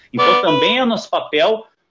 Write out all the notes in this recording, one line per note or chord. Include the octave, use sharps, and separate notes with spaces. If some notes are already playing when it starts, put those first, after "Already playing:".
B3 D5
B4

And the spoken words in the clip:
Então também é nosso papel